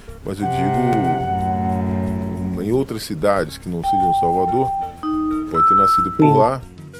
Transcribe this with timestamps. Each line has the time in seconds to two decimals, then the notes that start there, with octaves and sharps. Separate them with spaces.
0.42 C3 F#5
1.24 F#2 A2
3.84 G5
5.03 D#4
5.55 E6
6.22 A5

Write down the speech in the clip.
mas eu digo em outras cidades que não sejam Salvador, pode ter nascido por Sim. lá,